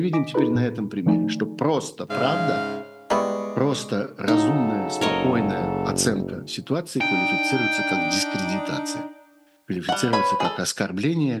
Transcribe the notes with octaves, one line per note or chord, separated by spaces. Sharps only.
D#5 G#5 D6 A#6 B6 D7
D#4 F4 G#4 A4 B4 B5
A#2
D#3 F3 A3 D#4 D5 G#5
G#2 C#3 E5 F5
G3 G#3 B3 E4 D5 C#6
C#3 F#3 D#4 A4
F#1 A#4 C#5 D#5
D4 D#4 G5
G3 F#5
B4 C#5 B5
G#4 A4